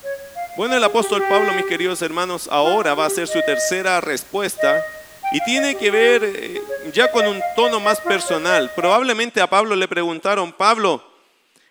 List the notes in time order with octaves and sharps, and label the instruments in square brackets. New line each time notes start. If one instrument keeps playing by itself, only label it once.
[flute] C#5
F5
F5
G#4
G4
G4
F4
G4
D#5
D#5
G5
F5
D#5
G4
G4
G#4
C#5
D#5
F5
D#5
F5
D#5
D#5
F4
C#5
D#5
F5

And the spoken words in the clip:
Bueno, el apóstol Pablo, mis queridos hermanos, ahora va a hacer su tercera respuesta y tiene que ver eh, ya con un tono más personal. Probablemente a Pablo le preguntaron, Pablo,